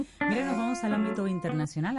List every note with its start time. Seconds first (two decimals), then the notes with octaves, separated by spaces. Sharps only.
0.21 D4
0.32 F#3 C#4 F4
0.91 F#3 A3 C#4
1.49 B3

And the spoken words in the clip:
Mira, nos vamos al ámbito internacional.